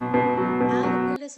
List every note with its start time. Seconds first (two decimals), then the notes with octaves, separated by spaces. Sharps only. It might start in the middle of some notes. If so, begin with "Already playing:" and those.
Already playing: B2 F#3
0.14 B2
0.37 F#3
0.60 B2
0.83 F#3